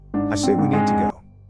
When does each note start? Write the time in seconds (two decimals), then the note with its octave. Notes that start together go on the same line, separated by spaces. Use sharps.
0.14 G#2 D4
0.43 C4
0.58 G#2
0.73 G#3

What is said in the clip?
I say we need to go.